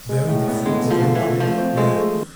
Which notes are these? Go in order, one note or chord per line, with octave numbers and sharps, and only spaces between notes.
G#3
A2
B3
D3 G#3
A3
F3
D3
E3
A3
F3 A3
C4
G#3 A3
A3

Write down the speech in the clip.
Very different. Yeah, Yeah, yeah, yeah, yeah, yeah.